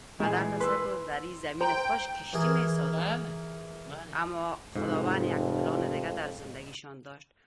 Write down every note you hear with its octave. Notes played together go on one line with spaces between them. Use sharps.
A#2 E3 G#3 E4 G#4
B4 C6 E6
C5 G5 A#5
E3 E4 G#4 A#4
F1 F2 G#2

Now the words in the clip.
پدر تسکو در این زمین خوش کشتی می‌سازه. بله. بله. اما خداوند یک پلان دیگه در زندگیشان داشت.